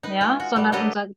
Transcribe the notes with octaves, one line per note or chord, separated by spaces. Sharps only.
D#4 B4
G#3 F4
F#4
A#2 G3
F#3 D4 G4 A4 B4 D#5